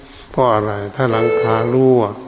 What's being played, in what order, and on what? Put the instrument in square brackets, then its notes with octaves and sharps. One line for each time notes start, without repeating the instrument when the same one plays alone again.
[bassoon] E2 [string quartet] A4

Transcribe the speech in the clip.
เพราะอะไรถ้าหลังคารั่ว